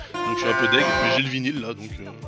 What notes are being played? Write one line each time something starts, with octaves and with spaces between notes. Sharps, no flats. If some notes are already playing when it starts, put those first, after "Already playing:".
F4
C3
C3 F3 G3